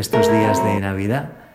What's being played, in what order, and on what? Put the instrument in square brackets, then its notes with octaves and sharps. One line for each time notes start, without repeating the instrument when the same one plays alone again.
[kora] A3 [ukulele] A#4
[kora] E4
C4
F#3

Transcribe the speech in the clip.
estos días de Navidad